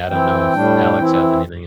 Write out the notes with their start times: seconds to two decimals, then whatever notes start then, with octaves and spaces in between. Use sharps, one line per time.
0.09 E3 C4 E4 G5
0.53 A2 G3 D4
0.98 E3 C4 E4